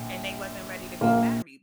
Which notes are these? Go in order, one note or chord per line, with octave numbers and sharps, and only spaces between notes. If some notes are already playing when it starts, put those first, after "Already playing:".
Already playing: A#1
A#1 A#2 A#3